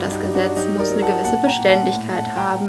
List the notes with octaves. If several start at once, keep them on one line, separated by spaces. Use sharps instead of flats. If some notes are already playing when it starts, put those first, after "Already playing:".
Already playing: G2 D4 F#4
D#4 G4
G2
D4 F#4
F#3 D#4 G4
A#4 D5
F#3
F#5 A5
A#2 F#5 A5
G5 A#5
A#2
F#5 A5
A2
F#5 A5
A2
G5 A#5